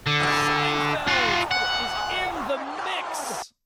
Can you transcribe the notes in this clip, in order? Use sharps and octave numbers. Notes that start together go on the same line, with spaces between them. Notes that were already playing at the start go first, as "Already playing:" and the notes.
D3
F4 F#5
F#5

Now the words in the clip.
Seinfeld is in the mix.